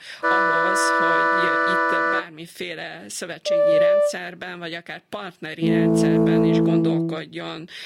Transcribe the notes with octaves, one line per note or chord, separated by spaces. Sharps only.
E4 B4 D5
D5
E3 A3